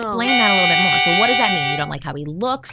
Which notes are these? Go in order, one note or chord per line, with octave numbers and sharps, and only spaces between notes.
G4 F#5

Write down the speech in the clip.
explain that a little bit more. So what does that mean? You don't like how he looks.